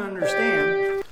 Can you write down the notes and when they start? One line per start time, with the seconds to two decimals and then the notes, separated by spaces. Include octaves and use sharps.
0.22 G4 D5